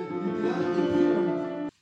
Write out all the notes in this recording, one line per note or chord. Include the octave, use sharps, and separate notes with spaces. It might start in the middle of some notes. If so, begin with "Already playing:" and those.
Already playing: A4
F3
A3
F3
F3
D4
F3
D4
E5
D4